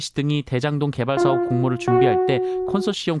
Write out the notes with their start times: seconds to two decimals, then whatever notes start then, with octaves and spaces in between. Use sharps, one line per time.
1.17 F4
1.88 F#4